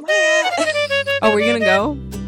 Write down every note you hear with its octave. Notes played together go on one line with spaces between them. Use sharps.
D#5
F#5
F5
E5
D#5
D5
C#5
C#5
C#5
D5
D#5